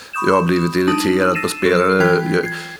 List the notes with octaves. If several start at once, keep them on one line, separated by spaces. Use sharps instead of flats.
B5 C#6 D#6 G6 E7
G3 D4 D#4 A5 D#6 F#7
E6 A6 A#6 C7 D#7 E7
F#3 A4 C7
E3 F4 G5 F#6 G#6 B6
G#6 C7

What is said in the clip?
jag har blivit irriterad på spelare. Jag,